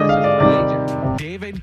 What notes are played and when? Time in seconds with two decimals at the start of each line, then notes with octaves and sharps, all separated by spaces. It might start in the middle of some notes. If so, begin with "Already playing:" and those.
Already playing: D3 G#3 D5 D#5
0.09 F5
0.24 D5
0.40 C3 D#3 G3 D5
1.02 C3